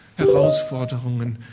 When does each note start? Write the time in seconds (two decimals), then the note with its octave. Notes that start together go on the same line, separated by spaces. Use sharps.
0.21 G4
0.28 B4
0.36 C#5
0.43 D#5